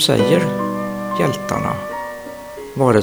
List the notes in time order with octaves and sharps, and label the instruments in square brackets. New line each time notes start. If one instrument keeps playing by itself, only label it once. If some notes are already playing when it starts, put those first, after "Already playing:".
[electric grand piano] B2 [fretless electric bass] G3 [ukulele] B4 [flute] D5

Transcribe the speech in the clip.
säger, hjältarna. Vare